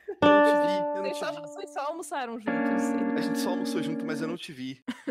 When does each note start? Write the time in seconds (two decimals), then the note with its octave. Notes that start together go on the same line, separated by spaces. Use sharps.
0.22 D4 D5
2.47 A#3 C#4 D4